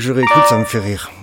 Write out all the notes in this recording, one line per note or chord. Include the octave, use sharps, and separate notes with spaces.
D5 A#5 D6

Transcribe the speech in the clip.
je réécoute, ça me fait rire.